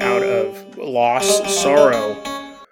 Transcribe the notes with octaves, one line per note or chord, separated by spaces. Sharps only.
G3
G3
G#3
G3
F3
G3
G#3
C#4
C#4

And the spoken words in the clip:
out of loss, sorrow.